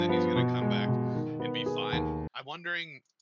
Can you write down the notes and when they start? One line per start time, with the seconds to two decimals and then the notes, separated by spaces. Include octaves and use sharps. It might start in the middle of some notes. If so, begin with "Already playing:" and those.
Already playing: G2 F3
0.09 B3
0.36 B2
0.61 G#3
0.88 B2
1.14 D#3
1.40 B3
1.66 G#4
1.92 D#2